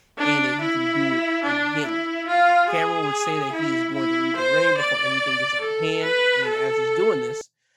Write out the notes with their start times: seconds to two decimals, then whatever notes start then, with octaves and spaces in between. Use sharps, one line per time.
0.18 D4
0.60 E4
1.43 D4
1.85 E4
2.27 F4
2.68 G#4
3.52 E4
3.94 E4
4.36 C5
4.77 D5
5.60 A4
6.02 B4
6.44 A4